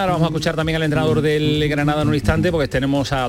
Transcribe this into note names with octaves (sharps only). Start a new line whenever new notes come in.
D#3
C3
A#2
C3
D#3
D#3
A#2
G#2
G#2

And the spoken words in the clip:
Ahora vamos a escuchar también al entrenador del Granada en un instante, porque tenemos a